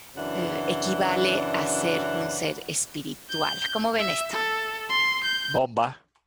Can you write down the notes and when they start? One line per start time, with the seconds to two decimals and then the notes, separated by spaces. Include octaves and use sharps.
0.15 F#2 C#3 E3 D4 F#5
3.29 G6
3.98 E5
4.33 A4
4.90 C6
5.24 G6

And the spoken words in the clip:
eh, equivale a ser un ser espiritual. ¿Cómo ven esto? Bomba,